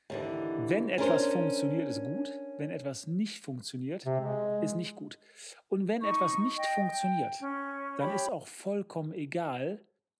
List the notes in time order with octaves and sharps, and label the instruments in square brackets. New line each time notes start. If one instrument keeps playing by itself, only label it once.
[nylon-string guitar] D#2 D3 E3
C#4 D4 A#4 C5
[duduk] C3
G#3
[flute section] D#4 C#6
D#5 G5
G5
C#4
G4 C#5 B5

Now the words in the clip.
Wenn etwas funktioniert, ist gut. Wenn etwas nicht funktioniert, ist nicht gut. Und wenn etwas nicht funktioniert, dann ist auch vollkommen egal,